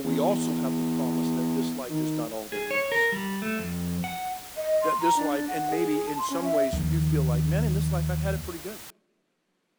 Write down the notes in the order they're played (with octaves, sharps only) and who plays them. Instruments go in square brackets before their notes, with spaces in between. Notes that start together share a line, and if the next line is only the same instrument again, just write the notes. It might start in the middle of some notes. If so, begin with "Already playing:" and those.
[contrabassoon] E2
D#3
[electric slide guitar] G#4
C#5
A#4
G3
A3
F2
F#5
[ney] D#5
C6
A#5
D4
D4
F#5
G#4
G#4
A5
C6
C#4
E5
[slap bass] D#2 D#3 F3